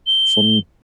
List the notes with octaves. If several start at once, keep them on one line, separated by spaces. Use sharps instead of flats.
G7